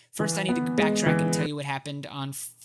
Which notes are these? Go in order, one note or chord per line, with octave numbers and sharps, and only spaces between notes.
E3
B3
G#3
E3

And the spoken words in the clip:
First, I need to backtrack and tell you what happened on